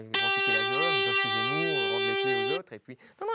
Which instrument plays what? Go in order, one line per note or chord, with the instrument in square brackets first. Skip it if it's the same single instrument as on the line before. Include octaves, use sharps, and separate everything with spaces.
[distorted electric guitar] G4 G5